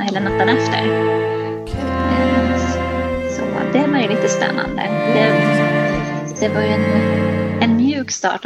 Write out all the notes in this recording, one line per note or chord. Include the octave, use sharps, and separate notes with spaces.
A2 E3 A3 A4
E2 B2 G3 C4 F4
C5
C5
C#3 E3 G3
C5
D3 F3 A3 D4 F4 D5
G2 D#3 F#3 A3 C#4 C5